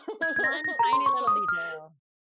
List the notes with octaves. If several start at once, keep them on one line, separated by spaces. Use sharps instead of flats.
G#6
G#6
A#6
A#6
A#5
C6
C#6
D#6
F6